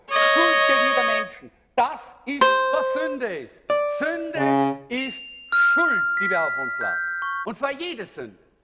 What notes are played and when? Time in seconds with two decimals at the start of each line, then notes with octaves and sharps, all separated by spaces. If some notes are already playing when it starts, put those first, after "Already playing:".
0.11 C#5 D#5
2.41 C5
3.70 D5
4.36 C#3
4.98 F7
5.52 F6
6.17 B6
6.81 G6
7.22 C#6